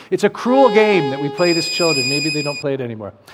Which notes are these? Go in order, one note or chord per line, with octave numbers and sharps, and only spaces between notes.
G#4
D#7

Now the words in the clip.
It's a cruel game that we played as children. Maybe they don't play it anymore.